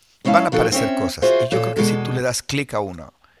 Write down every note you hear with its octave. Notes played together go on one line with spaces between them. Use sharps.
D2 G#3 C#4 E4 F5 A5
D#3 F3 F#4 A4
C4 C#4 E5
F4 F#4 G#4 C5 E5
A#2 C#4 A4
E2 B2 G#3 A4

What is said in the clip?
van a aparecer cosas. Y yo creo que si tú le das clic a uno